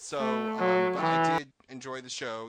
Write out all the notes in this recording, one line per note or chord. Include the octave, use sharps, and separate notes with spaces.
A3
F#3
E3